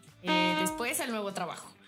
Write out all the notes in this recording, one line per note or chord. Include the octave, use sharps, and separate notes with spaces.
D#4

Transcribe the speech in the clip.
eh, después el nuevo trabajo.